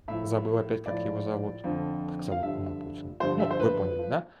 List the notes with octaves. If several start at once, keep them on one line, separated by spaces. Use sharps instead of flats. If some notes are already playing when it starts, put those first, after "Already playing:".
A2 F3 E5
A2 F3 D5
F2 D3 F3
F5
G2 D3 F3 E5
G2 D3 F3 C5
E5
C5
B4
F3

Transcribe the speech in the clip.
забыл опять, как его зовут, как зовут кума Путина. Ну, вы поняли, да?